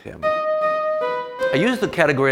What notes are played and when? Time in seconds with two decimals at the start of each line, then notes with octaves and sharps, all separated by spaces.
0.23 D#5
0.62 D#5
1.02 B4
1.39 C5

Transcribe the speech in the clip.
him. I use the category